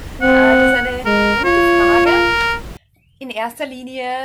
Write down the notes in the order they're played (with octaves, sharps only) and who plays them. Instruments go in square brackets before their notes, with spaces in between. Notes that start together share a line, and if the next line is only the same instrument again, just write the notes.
[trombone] C4 [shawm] F#5
[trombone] G#3 [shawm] A#4
[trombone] F4 [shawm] C#5
[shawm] A#4